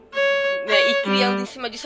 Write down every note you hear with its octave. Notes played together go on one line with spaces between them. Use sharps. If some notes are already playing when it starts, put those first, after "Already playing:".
C#5
C#5
G3